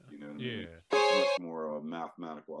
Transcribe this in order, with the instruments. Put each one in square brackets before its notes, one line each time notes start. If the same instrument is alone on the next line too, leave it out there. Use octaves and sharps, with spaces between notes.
[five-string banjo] G#4 [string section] C5 C#5 G#5